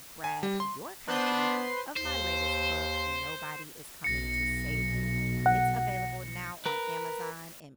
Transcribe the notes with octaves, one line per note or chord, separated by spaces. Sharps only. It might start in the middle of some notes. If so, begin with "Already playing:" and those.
G#5
G3
C6
B3 D4 B4 C5 C6
D#2 C5
B1 A#6 C#7
F#5
A#4 B4